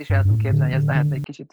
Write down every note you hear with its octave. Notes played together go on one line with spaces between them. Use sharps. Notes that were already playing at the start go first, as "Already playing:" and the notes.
G2
G2
A2
D3
D3
D3